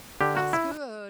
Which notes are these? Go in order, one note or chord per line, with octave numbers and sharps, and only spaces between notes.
D3 G4
F#4
E4